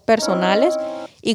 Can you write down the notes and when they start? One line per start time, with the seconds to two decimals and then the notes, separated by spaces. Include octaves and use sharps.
0.19 D#4
0.22 C#4
0.26 E4
0.29 C4